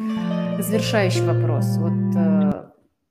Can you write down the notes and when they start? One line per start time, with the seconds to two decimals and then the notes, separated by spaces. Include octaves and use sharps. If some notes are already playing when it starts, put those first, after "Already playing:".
Already playing: A3
0.10 D5
0.17 F3
0.31 D#5
0.45 A#2
0.52 D5
0.69 D5
0.73 A#2 C5
1.02 A#2
1.15 F4
1.30 A#2
1.58 G3
1.86 G3
2.16 G3